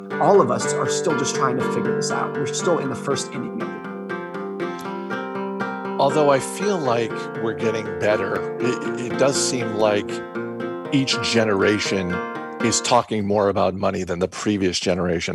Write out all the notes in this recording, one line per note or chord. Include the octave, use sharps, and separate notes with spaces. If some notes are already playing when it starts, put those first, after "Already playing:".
Already playing: G2
D3 G3 D4
G2
D3 G3 D4
D3
G3 A#3 F4
D3
G3 A#3 F4
D3
G3 A#3 F4
D3
G3 A#3 F4
G2
F3 C4 G4
G2
F3 C4 G4
G2
F3 C4 G4
G2
F3 C4 G4
G3
C4 G4 A#4
G3
C4 G4 A#4
G3
C4 G4 A#4
G3
C4 G4 A#4
D3
F3 A#3
D3
F3 A#3
D3
F3 A#3
D3
F3 A#3
A#2
F3 C4
A#2
F3 C4
A#2
F3 C4
A#2
F3 C4
D#3
A#3 F4 C5
D#3
A#3 F4 C5
D#3
A#3 F4 C5
D#3
A#3 F4 C5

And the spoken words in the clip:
all of us are still just trying to figure this out. We're still in the first inning of this although I feel like we're getting better, it, it, does seem like each generation is talking more about money than the previous generation.